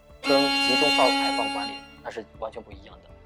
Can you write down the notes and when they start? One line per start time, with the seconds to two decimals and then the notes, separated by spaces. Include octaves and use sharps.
0.24 C#4 F6